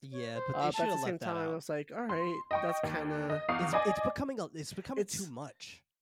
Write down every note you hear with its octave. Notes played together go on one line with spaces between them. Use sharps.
C#5
C5
A5
C6
D#5 G5 C#6
D#2
D#5
E2 F5 C#6 D#6 C7
D5 D#5 G#5 D6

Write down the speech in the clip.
Yeah, but they Uh, but at the same time, I was like, all right, that's kind of It's it's becoming a, it's becoming It's- too much